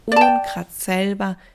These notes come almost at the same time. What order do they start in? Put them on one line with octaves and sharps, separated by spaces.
D5 A5 G5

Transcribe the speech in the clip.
Uhren gerade selber